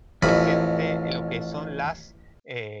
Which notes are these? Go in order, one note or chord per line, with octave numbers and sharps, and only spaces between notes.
A1 F2 B5